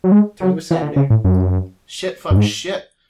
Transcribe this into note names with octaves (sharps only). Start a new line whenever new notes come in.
F#3
G#3
F#3
E3
D3
C#3
A2
F#2
F#2
G#2